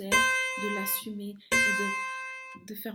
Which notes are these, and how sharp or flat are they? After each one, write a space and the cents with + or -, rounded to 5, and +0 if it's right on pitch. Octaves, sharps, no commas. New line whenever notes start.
C5 -15
C5 -5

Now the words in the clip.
êtes, de l'assumer et de, de faire